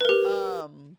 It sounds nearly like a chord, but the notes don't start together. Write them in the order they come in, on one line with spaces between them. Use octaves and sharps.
B4 A#4 G4